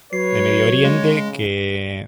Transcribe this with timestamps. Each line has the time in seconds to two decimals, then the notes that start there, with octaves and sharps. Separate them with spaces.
0.13 F#3 B4 C#5 C7
0.85 C#3 G#3